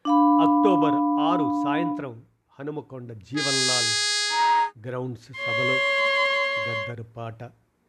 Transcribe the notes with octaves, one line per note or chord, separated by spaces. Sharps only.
D4 F5 B5
G#4
A#5
C#5 C6